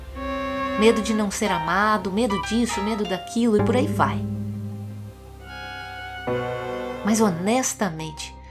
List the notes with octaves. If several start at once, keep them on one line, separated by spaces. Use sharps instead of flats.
C4 C#5
A4 G5 A#5
B5 D6
G4
G#4 A#4 E5 A5
F5
G#2 G3 G#3
F#5 G#5 F6
B2 A4 B4 C5